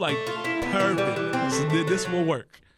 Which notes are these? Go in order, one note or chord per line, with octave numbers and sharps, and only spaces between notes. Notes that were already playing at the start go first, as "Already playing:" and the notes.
A3
F4
E4
B3
E3
G3
E3
C4
A3
A3
F#3
F#3